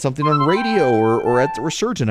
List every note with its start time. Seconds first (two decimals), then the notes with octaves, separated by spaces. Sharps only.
0.22 C6
0.31 E6
0.39 C6
0.47 B5
0.56 G5
1.25 A5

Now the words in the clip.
something on radio or, or at the Resurgent,